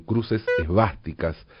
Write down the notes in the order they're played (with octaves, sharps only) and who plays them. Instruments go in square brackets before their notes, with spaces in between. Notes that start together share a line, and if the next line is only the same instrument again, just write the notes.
[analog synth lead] B4